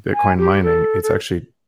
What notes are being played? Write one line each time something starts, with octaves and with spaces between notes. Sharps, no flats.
G#5
G4
A4
A4